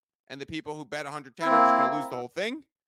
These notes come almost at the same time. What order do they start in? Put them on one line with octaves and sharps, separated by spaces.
E4 C4 A#3